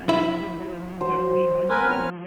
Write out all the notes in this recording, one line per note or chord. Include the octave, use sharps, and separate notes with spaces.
E4 E5
F#3 C5
B3 C4 A#4 B4 G#5
C#5 F6